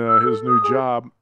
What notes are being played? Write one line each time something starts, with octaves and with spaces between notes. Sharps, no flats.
E6
A4
D#6
G#4